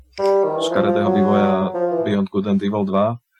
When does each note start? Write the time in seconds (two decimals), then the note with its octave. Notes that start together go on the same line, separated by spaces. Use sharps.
0.19 G3
0.44 D#3
0.57 E3
0.71 F3
0.88 F3
1.05 F#3
1.74 F3
1.91 E3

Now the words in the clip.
škaredého vývoja Beyond Good and Evil 2